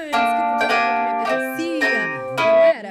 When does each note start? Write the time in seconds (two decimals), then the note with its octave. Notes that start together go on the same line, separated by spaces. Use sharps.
0.13 A#3 D4 G4
0.61 G5
0.69 A#3 D4 G4 F#5 G#5
1.25 C4 D#4 G4
1.81 C4 D#4 G4 G#5 A#5
2.38 C#4 E4 G#4